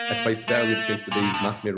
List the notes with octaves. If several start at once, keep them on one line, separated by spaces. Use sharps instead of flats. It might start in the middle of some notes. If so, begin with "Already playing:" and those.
Already playing: A#3
A3
A#2
A#2
A2